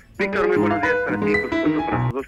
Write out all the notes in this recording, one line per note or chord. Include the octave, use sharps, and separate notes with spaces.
G3
G#4
G#2
F5
B4
G#2
G#3
B6
E4
D#3
G#5
B1